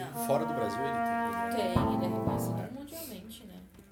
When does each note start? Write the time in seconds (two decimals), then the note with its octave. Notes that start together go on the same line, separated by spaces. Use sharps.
0.14 A#3
1.75 A2 C3 G3 A3 C4 E4
2.27 A#2 E3 G3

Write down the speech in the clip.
Não. Fora do Brasil ele tem. Ele é... Tem, ele é reconhecido mundialmente, né?